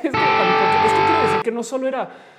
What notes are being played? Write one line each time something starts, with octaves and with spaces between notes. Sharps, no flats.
G4 A4